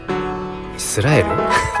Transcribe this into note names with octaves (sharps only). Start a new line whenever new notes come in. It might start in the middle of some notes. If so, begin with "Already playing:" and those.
D3 F#3
E3 G#3
F#3 A3